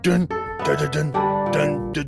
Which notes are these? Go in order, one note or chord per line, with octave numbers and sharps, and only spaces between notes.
A4
B3 E5
D3 G3 D4
A#2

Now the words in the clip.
dun dun dun dun dun dun